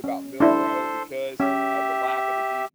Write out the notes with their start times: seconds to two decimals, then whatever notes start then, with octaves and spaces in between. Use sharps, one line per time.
0.04 C#4
0.40 D4 E4 A4 C5 C6
1.40 C#4 G4 E5